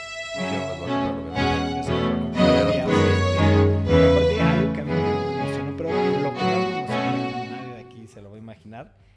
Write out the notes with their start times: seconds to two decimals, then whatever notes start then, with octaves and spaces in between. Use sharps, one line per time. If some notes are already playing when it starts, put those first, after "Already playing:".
Already playing: E5
0.35 C#3 F#3 C#4
0.85 B2 A3 C#4
1.35 E2 B2 G#3 C#4 F#5
1.85 E2 B2 A3 C#4
2.36 E2 C#3 F#3 B3 D#5
2.86 F#2 D#3 G#3 B3 C#5
3.37 F#2 D#3 G#3 C#4
3.86 E2 C#3 E3 B4
4.37 C#3 E3 A3 C#4
4.87 F#2 C#3 E3 G#3 B3 G#4
5.37 C#3 G#3 C#4
5.88 B2 F#3 C#4 G#4
6.37 A2 F#3 B3 F#4
6.88 B2 A3 C#4 F#4